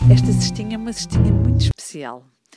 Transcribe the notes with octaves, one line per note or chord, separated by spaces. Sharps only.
B2
F3
A1 D#2